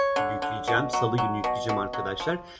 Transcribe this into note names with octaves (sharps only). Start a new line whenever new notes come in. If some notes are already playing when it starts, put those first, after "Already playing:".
Already playing: C#5
D3
D3
B2
F#3
F#3
B2
B2
F#3
F3